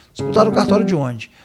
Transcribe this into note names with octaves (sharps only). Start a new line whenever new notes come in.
C#3
G3
B3
G3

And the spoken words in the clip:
Disputar o cartório de onde?